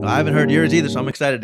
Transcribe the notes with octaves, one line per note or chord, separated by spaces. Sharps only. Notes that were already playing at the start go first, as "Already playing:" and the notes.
Already playing: G#2 G3 A#3 C#4 G4
G#2 G3 A#3 C#4 G4
D#3 G#3 C4 D#4 G4